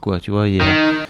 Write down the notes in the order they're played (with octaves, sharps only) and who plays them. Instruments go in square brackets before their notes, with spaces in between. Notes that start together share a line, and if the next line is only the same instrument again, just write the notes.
[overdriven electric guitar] D#3